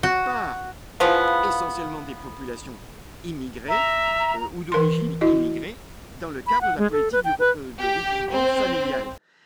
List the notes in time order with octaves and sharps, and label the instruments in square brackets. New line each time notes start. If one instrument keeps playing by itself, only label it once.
[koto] F#4
[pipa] C#3 E3 F3 B3
[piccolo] E5 [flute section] A#5
[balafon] E3 A#4 C6
E4 F#4 D#5
[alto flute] B5
F#5
G#3
A4
B4
G5
B4
[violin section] G4
C4